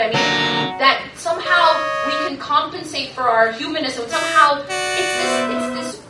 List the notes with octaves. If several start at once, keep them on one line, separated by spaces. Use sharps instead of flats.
D3 F#3 A#3 A#5
C#5 D#5
E4
F#4 D5
B3 C5 E5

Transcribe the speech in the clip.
I mean? That somehow we can compensate for our humanism. Somehow it's this it's this